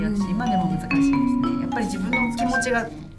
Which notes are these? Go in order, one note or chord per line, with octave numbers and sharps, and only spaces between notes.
F#5
C#4
B3
E4
G#5
A#3
F5
G6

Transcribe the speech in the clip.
私今でも難しいですね。やっぱり自分の気持ちが